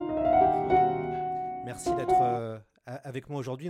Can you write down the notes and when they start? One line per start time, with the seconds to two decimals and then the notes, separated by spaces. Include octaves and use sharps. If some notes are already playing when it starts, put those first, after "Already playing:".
Already playing: D#4 F4 F5
0.09 D#5
0.17 E5
0.25 F5
0.33 F#5
0.41 G4 G5
0.70 F#4 F#5
1.86 F4 F5
2.08 F#4 F#5